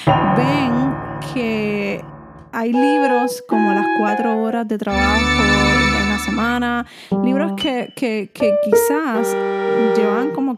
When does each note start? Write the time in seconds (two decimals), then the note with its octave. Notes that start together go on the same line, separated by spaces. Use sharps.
0.07 A1 D2 C#5 G5 B5 F7
2.74 B4 G#5
3.51 E4 F#4 G#5
4.08 C5 F#5 A6
4.91 D2 B3 D6 E6 A6 C#7
7.11 G3
7.60 F#7
8.40 D5
8.72 A#4
9.14 G3 A#4